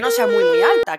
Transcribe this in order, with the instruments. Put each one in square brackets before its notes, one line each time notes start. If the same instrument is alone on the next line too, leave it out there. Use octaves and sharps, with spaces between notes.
[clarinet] A#4
B4
A#4
B4
A#4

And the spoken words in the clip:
no sea muy, muy alta,